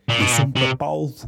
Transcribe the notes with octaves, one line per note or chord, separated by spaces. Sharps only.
A#2
B2
A#2
C3